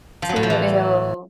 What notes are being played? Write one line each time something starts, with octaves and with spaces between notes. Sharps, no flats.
F3
F#3
A2
F3
E3